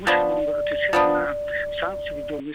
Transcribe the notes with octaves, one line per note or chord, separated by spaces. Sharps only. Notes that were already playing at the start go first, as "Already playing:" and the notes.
F3 B3 D4 D5
F3 B3 D4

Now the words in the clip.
мы сейчас будем отвечать на санкции, введенные